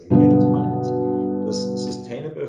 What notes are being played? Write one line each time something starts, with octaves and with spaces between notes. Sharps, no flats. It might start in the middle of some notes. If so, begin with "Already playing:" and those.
G2 B2 D3 F#3 B3